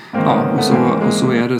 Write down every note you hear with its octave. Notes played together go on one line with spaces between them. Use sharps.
G#2 D#3 A#3 C4
B3 C#4
A3 B3
G#2 E3 A#3 C4
G#3 A#3